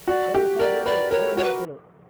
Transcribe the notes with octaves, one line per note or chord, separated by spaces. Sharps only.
F#4 D5
G4
A#4 D5
B4 D5
A#4 C#5
F#4 C#5
B4